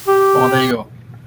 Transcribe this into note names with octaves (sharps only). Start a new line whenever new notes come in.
G4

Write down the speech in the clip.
como te digo,